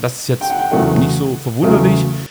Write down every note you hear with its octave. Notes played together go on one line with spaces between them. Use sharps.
G5
F#5
G5
E2 C#3 F#3 A3 F#5
E2 C#3 F#3 A3